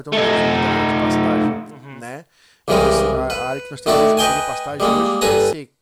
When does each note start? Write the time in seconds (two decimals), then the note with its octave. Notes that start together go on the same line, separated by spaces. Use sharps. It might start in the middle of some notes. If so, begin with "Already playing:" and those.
0.13 A3 D#4
2.68 C2 C#3 E3 G3 G#3 A#4
3.30 B4
3.86 D#3 A3 E4 F#4 A4 D5
4.17 B4 D#5 G5 G#5
4.80 G3 G#3 A#3
5.21 G2 A4 B4 G#5 A#5